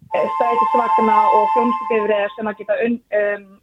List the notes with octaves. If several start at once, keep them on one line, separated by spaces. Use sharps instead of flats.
A5 C6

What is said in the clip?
strætisvagna og þjónustubifriðar sem að geta un, um,